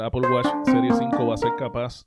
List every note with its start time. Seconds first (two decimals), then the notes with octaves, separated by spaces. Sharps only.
0.23 C5
0.45 D4
0.67 C4
0.90 A#3
1.13 D4
1.42 A#4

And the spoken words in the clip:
Apple Watch Series 5 va a ser capaz